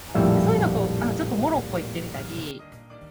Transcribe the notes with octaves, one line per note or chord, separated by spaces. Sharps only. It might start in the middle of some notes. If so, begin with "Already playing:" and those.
A#1 F2 A2 G3 E5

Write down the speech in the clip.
でそういうのこうあちょっとモロッコ行ってみたり